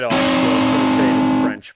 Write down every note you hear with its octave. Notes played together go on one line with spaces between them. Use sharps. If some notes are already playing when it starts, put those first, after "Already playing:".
C4 D#4 C#5